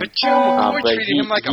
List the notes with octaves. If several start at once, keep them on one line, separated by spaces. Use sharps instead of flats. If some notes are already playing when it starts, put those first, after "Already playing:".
B3 B4 C#5 G5